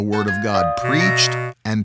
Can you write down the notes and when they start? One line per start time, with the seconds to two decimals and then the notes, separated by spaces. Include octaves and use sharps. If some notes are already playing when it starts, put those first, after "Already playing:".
0.12 A4 C5 F#5
0.28 F4 G#6
0.54 D5 F5 D#6
0.84 B2
1.00 E5 A#5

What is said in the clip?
Word of God preached and